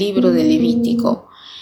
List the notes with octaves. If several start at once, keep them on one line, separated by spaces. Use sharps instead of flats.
B3
A#3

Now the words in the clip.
libro de Levítico.